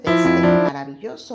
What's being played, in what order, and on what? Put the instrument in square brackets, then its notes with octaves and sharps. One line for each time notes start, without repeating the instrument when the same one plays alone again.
[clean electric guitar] F3 [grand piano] E4
[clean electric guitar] F2 [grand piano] E4
[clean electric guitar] F3 [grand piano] D4